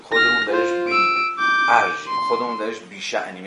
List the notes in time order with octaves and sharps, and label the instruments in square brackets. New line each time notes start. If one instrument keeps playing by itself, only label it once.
[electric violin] F6 A#6
F4 C5
E6 D7
D6 G6
C6